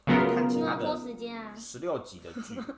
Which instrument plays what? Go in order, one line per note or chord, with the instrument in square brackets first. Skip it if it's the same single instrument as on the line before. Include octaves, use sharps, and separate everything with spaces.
[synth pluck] C#3 F#3 A3 B3 F4 A#4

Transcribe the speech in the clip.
你看其他的。十六集的剧，